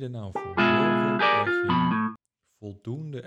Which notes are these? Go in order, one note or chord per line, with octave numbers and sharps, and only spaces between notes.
G4
B2 G#3 E4 F4 G#4
G4 G#4 A#4 D5
F4
F2 B2 B5
A2